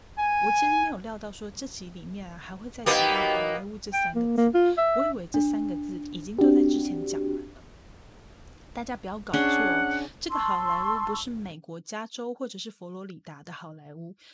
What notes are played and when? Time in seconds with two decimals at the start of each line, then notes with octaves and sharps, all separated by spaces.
0.18 G#5
2.86 F#3 A#3 B3 D#4 G4 G5
3.93 G5
4.15 A#3
4.37 A#3
4.55 F4
4.78 E5
5.34 D4
6.39 C4 D4 F#4 G4
9.33 C#4 D4 G#4 F#5
10.31 A5 C6 C#6 E6